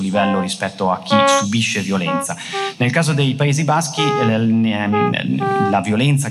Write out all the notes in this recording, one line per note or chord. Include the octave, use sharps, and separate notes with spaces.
C4
C#4
C#4
G4
G#4
G#4
G4